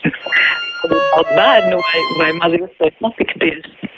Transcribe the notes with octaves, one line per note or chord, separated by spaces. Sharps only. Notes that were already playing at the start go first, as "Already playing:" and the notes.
F6
C#5
E5
C6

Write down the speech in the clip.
kad ir daudz bērnu vai, vai maz iespējas notikties.